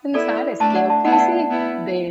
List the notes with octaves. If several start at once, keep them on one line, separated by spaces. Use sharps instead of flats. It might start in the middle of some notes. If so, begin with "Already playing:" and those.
B3 E4 A4 D5
B4 E5
A3 D4 E5 A5
D5 F#5
E5 A5
B3 E4 F#5
A5
D5 F#5
B3 E4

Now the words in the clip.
pensar es que, ok, sí, de